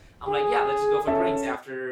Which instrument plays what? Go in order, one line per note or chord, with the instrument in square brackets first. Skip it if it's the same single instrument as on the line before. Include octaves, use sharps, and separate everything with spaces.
[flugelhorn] G#4
[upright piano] C#4 A4 E5